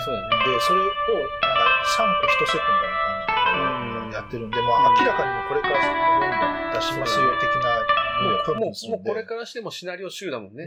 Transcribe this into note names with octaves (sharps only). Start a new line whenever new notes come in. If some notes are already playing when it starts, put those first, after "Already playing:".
Already playing: E5
D5
C5
D5
E5
D5
C5
D5
D5
C5
E5
D5
E5
A4
B4
C5
D5
B4
F#4
G4
F#4
E4
D4
E4
F#4
E4
D4
E4
D5
D5
D5
D5
E5
D5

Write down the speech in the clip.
そうだね。で、それを、なんか、3個1セットみたいな感じで、こうやってるんで、まあ、うん。明らかにもこれから先もどんどん出しますよ、的な匂いがもう、もう、これからしてもシナリオ集だもんね。